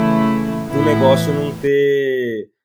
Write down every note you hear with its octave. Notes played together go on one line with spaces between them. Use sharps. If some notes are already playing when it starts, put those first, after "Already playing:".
Already playing: C#3 E3 A3 E4
A2 E3 B3 E4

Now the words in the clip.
do negócio não ter,